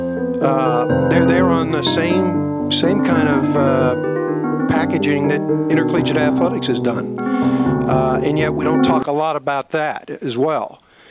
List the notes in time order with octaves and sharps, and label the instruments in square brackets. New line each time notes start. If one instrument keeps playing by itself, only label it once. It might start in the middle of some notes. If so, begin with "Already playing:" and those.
Already playing: [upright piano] F2 [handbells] C5
[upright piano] B3
[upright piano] D#3 [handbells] C5
[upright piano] D#3 [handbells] B4
[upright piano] F1 [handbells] C5
[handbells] B4
[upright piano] F2 [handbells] B4
[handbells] G#4
[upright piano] F1
F1
[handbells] F4
[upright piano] G2 [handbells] D#4
[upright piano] G2 [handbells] D4
[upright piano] D3
G1
[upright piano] D3 [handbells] C4
[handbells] C4
[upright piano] G1
[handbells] D4
[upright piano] G1 [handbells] D#4
[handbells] D4
[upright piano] G1 [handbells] F4
[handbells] B4
[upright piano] D#3 [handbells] B4
[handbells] B4
[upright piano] D#3 [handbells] G4
[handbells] F4
[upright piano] D#3 [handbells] D4
[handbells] B3
[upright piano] D#3
[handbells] C4
[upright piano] G2 [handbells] D4
[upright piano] G3
[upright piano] D#3 [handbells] D#4
[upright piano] D#3 [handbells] D4
[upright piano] B2 [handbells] D4
[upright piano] C2
[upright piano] C2 [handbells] C4
[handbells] B3
[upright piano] C2
B2
G#3
[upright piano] G#3 [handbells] B3
[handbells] C4
B3
[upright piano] C2
[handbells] B3
[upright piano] D2 [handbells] C4
[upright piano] D2
C3
D2
[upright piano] D2 [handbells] C4
[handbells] C4
B3
[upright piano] C3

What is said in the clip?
Uh, they're they're on the same same kind of packaging that intercollegiate athletics has done, uh, and yet we don't talk a lot about that as well.